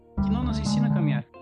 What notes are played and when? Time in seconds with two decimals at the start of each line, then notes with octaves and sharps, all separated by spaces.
0.17 D2 G3
0.42 D2
0.49 A3
0.66 D3 G#3
0.90 D3